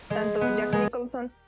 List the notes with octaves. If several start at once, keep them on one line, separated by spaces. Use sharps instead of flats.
G#3
B3
G#3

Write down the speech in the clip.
tanto Jack Nicholson